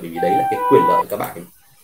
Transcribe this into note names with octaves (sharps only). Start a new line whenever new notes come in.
G5
B4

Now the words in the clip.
Bởi vì đấy là cái quyền lợi các bạn ấy.